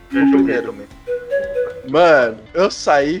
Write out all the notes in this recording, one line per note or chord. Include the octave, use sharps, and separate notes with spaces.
C#4
B4
C#5
B4